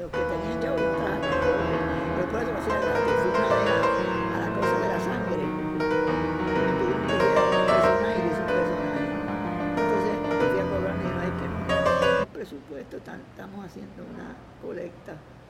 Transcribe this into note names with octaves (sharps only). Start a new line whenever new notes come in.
D#2 B4
E3
E3
E3
C#3 B4
D#2
C#3
E1 C#5
C5
D#2 B4
E3
D#2
C#3
E3
E3
E3
E1
A3 C5
A1 B4
A#4
A1
B4
A2
A3 A#4 C5
A2 C5 D5
A1 B4 C#5
A1 A#4 C5
F#3
A1
A1
A3
F#3 A#4 C5
A3
F#3
A1
F#3
D#3
D#3
D#3
A#4
D#3 B4
E2
D#3
F#3
A#4
C3 B4
C3
C3
E2
C#5
E2 A#4 C5
F#3 C5 D5
F#3 C#5 D#5
E2 D5 E5
G#2 A#4 C5
A3
F3
A3
D4 B4
A3
D4
D4
G#2
G#2
F3
D4
A3 A#4
D4
D4
D4
A#4
C3 B4
F2
F#1
F2
C3
F2
F#1
F#1
F2 C#5 D#5
F#1 C5 D5
B4 C#5